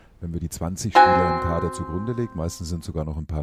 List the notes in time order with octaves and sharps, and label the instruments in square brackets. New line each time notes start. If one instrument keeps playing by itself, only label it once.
[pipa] C4 F#4 G#5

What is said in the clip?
wenn wir die 20 Spieler im Kader zugrunde legt, meistens sind sogar noch ein paar